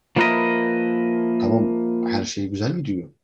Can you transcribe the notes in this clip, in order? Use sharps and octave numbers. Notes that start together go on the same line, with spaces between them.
F3 A#3 E4 A#4 B4 D#5